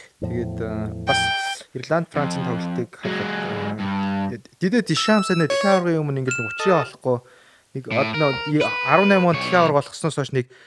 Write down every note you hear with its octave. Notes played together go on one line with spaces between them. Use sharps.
E2 A2 F3
G5
F2
F#3 G#3
G2
E6
C#5
F6 E7
A4 D#5
A2
A#4
B4
B1 C#5